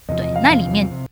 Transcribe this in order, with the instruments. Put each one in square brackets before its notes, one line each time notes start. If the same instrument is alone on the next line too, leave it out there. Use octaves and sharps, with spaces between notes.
[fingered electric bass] E2 C3 F3 [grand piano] D#5
[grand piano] D#5
F5
[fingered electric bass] E2 C3 F3
C3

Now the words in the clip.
对，那里面。